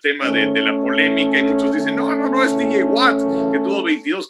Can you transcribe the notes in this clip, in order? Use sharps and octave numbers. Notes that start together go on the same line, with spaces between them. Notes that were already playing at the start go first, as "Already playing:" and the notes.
G#2 D#3 A3 C#4
A2 E3
F#2 D#3 A3 C#4
E2 C#3 E3
F#2 C#3 E3